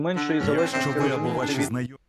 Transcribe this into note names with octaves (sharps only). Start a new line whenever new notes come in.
D3
C#4
C4
C4
G#4
B2
D4
C3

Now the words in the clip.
меншої залежності ви або ваші знайомі